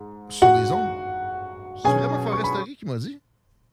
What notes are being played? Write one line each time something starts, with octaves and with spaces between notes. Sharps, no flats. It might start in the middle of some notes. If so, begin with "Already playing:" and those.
Already playing: G#2
F#4 F#5
B2 F#3 C#4 G#4 G#5
C#6
B5